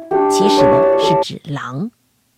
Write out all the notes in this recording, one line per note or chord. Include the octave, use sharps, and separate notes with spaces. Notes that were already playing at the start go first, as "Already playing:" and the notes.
Already playing: E4
A3 D4 G4
A3 D4 B4
C#5
A3 E4 E5
D5
C#5
A3 E4 A4